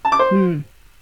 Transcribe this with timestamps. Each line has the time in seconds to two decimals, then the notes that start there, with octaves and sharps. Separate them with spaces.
0.05 A5
0.12 D6
0.19 C5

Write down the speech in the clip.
Hmm.